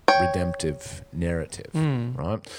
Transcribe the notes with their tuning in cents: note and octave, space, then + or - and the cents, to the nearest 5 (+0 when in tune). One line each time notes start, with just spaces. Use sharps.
C#5 +0 G5 +0